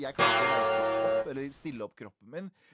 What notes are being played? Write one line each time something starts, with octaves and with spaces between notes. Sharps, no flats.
A2 F#3 A#3